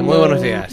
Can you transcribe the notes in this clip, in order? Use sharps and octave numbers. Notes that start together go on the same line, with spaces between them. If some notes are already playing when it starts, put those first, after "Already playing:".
Already playing: F#3 E4
C#5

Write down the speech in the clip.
Muy buenos días.